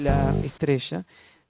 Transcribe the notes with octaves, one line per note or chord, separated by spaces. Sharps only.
G1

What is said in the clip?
la estrella,